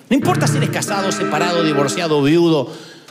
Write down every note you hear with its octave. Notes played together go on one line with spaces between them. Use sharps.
A#2 D3 D#3 F3 A3
G#3 D#4 G4 E5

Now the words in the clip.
No importa si eres casado, separado, divorciado, viudo,